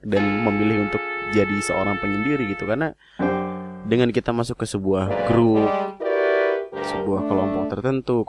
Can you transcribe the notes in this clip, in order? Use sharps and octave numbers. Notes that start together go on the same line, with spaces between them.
F4 G#4 A4
F#2 D4 G4 C5 G5
D2 G#2 F#3 A#3 B4 D5
G3 G#3 G4
E4 F#4 G4 A#4 B4 D5
D2 G2 G4 A#4
A3 D4